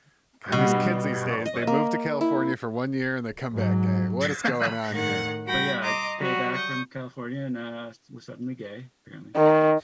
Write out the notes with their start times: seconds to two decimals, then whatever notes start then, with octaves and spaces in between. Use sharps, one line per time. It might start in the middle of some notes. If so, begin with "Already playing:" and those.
0.52 B2 G3
1.46 D#5
1.67 A#3
2.21 E4
3.52 G#2 F#3
4.59 B5
4.89 A2 D#3 F#5
5.45 G3 F#4 G5 B5 A#6
5.80 D#5 A#5 C6 D6
6.18 F#3 G3 F#4
6.53 C#6 D#6 G6
9.36 D#3